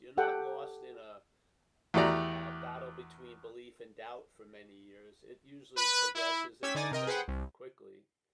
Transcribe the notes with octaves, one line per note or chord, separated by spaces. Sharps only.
G4 A4 F#5 G5
E2 A3 F#4 G4 D5 A#5
B4
E4
C#4 G4 E6 G#6 B6
D3 D#4 D5 G#5 D#6 A6
C3 A#4 D#5 G5
G#4 B4 C5 F#5 G5
C2